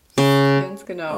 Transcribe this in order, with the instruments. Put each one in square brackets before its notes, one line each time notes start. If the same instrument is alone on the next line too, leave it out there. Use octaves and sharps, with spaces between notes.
[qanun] C#3